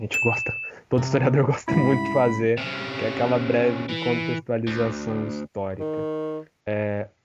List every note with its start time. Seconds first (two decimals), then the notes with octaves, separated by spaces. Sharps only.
0.14 E7
0.98 C3
1.68 C2 G#2 C#3 E4 B5
2.57 C3 C#4
3.89 E3
4.67 D2
5.80 D#3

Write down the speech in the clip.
gente gosta, todo historiador gosta muito de fazer, que é aquela breve contextualização histórica. É,